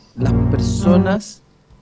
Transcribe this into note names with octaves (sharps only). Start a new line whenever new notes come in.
A#1 F#2 A#2 A#3
G2 F#3 G3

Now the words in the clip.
las personas